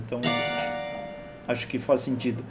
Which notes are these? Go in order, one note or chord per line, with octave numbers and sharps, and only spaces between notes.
D5 F5 F#5 A#5